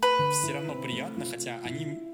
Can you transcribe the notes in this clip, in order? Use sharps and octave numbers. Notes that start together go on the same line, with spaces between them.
B4